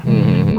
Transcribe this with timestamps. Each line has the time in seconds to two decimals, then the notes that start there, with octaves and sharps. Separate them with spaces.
0.04 C3 E3 G#3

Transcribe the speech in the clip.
Mhm.